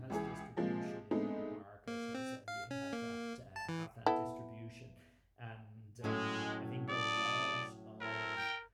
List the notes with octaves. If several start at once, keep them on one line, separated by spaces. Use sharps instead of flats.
C#2 E3 G#4
C3 F3 G#3 A#3
G#3 A3 B3 C4 D4 D#4
A#3
C4
F5
C#4
A#3
A5
E3
B3 E4 A4
A2 F#3 G#3 C#4
A4 D5 D#6
C4 E4 A4 A#4
G5